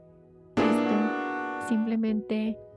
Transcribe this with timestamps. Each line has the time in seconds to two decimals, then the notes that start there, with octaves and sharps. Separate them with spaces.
0.57 A#2 A#3 B3 D4 E4 G#4
0.84 F#4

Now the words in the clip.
esto y simplemente